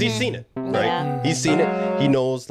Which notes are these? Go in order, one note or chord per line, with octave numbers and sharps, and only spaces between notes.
C3
B3 G5
F#3 G#3 F5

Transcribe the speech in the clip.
he's mm-hmm. seen it, right? Yeah. He's mm-hmm. seen it. He knows